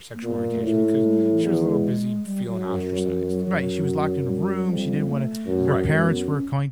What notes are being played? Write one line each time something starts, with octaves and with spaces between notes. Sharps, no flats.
A#3
A#2 B3
A#3
A3
A2 A3
A3
G#3
G3
E3
E2 F3
G#3
G3
F#3
F#2
F3
F#3
F#2
G3
G3
F#3
F2 G3
G3
A3
F#2
F#2 G#3
B3
C#4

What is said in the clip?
sexual orientation because she was a little busy feeling ostracized. Right, she was locked in a room. She didn't want to. Her Right. parents were going